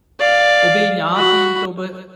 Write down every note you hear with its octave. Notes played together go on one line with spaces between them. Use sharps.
D5 F5
F#4 B5